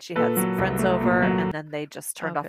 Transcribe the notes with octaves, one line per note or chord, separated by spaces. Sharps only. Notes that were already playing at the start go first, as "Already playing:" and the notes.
A#2 A4 B4
F#3
C2
A3
A#2
F#3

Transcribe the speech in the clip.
she had some friends over, and then they just turned Okay.